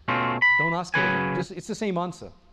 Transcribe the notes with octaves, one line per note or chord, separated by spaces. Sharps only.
B2 A3 C4 C#4 F4
B5
C#3 F#3 B4 G#5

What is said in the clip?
Don't ask it again. Just it's the same answer.